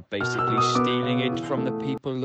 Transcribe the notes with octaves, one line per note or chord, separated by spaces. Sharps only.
B2 F6
E6
B2
D#6
B3 D6
C#3
E3
A3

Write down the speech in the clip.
basically stealing it from the people